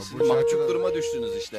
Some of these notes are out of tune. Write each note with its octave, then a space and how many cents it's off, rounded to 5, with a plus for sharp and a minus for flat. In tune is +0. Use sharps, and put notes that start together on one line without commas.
A#4 +0